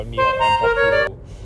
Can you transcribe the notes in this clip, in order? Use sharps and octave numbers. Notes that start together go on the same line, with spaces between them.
C5
A#5
A#4
C#5
D5